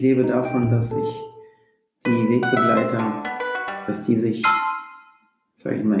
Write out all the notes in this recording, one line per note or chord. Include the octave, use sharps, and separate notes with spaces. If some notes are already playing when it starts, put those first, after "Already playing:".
D#4
G5
A#2
A4
B4
F#5
E5
C5
D3
B3
B4
F#4
G3
A5 C6 E6 F6 C7 D#7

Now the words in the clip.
lebe davon, dass ich die Wegbegleiter, dass die sich, sage ich mal,